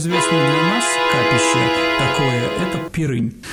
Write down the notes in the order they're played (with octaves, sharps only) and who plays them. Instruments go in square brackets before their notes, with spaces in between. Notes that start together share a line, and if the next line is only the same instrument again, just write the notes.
[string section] E4 F4 G#4 B4